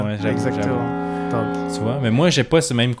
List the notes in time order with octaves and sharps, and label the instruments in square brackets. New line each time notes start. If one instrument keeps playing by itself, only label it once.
[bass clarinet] E2 [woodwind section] F3 C#4